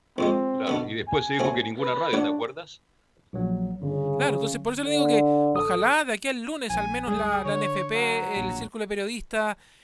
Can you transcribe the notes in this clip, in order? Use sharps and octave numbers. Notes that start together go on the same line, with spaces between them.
C2 F2 G#3 C4
B2 D3 B3
G#5
F#3 A3 C4
B4
A1 D4 C#5 F#5
A#1 F#3
G1 C#3
D3
A1 A4 D#6
A#1 G#5
G1 C#2 G3 G#4
D3 C#5
F#3
D1 A#1